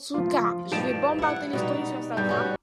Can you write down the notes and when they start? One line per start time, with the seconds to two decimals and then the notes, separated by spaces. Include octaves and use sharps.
0.14 F3 F4
0.72 G2 F3 G4 D#5 D7 E7
1.19 E4 F#5
1.53 B2 G3 D#4
2.17 G2 G3 G6
2.29 C#4 F#4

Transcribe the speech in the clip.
tout cas, je vais bombarder les stories sur Instagram